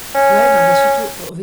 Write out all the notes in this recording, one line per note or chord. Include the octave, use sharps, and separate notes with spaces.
C#4